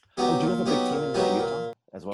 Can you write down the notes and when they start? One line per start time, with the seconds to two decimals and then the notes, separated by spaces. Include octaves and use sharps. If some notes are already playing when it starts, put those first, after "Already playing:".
0.17 F#3 B3 D#4 G4
0.42 A#2
0.66 F#3 B3 D#4 G4
0.91 A#2
1.14 F#3 B3 D#4 G4
1.39 A#2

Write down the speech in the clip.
Oh, do you have a big team in uh, Utah as well?